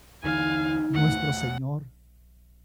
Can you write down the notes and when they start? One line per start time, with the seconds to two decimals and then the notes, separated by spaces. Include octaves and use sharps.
0.24 D#2 D3 E3 D#4 F5 G#5
0.94 E2 A3 F#5